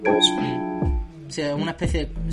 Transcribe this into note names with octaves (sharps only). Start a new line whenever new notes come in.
D4 F4 G5 A5 G#6 D7